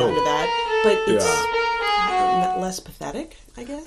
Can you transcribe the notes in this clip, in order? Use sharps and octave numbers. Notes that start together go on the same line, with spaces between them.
B4
A#4
A4
A#4
A#4
G#4
F#4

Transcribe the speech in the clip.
down to that, but it's Yeah. Uh, less pathetic, I guess.